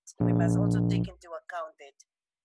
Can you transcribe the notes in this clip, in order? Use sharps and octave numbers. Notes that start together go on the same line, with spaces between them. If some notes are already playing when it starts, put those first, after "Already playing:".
A#1